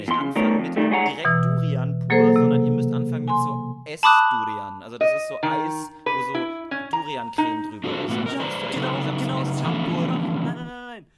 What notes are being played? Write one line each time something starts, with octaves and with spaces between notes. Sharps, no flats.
E2 C6
C#3
D#3 G3 A3 B3 A#4 C#5
F2
D#3 G3 A3
G#2 G3 G#4 C#5 F#5 A#5
B2 E3 E6
F#3 A#3 G#4 A4 C5
C3
G#5 C6
A5 B5 D6 D#6 F#6
D#5
D#3
B4
E4
C#4
A#5
D#4
D4 F4 F#4 A4 A#4 C5
A2 A#3 B3 B4
A#4
B4 C5 D5 A#5
C#3 F#3 D#4 A4 B4
D3 E3 F3 A3 B3 C#4